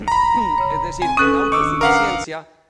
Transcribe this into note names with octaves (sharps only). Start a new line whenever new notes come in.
A#5 B5
C#3 C#5
C4 G#5
C#4 A4 B4 D#6 F#6
D#3 D4 C#6 D6 E6
C#4 A#4 B4 F5 F#5